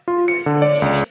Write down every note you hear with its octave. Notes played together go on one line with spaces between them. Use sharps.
F4
C#7
D3
D5
C#2